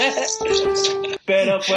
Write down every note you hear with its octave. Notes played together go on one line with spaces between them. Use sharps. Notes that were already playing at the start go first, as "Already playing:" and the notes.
Already playing: A4
A4
G4
G4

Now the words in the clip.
pero fue...